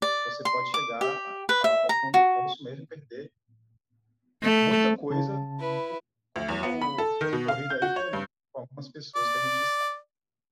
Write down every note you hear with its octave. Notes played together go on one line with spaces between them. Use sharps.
D5
C6
D6
G4
B4
E5
A#5
F#4
A3
C#3 A5
E4 B4
D2
E2
B3
B5
A4
D#3
B2
F5
G6
F#4
C#5
G2
D5